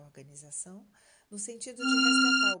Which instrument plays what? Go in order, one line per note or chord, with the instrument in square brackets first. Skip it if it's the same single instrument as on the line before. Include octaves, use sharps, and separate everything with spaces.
[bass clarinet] C4 [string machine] F6